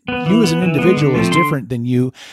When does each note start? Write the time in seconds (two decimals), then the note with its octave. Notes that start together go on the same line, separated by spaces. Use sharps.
0.08 B3
0.26 E3
0.44 B3
0.62 E3
0.79 G#3 B3
0.97 D3
1.14 F3 A3 C4
1.32 D3 C6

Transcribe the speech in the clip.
you as an individual is different than you